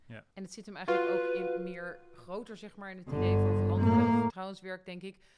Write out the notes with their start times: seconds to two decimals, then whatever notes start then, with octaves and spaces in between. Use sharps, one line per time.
0.88 F4 F#4 B4
3.09 G1 D3
3.79 A2 A#3